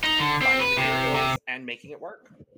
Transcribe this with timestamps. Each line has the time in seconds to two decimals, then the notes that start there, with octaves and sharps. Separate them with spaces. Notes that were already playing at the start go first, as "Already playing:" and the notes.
0.03 D#4
0.20 D3
0.41 C4
0.60 B4
0.78 C3
1.15 C3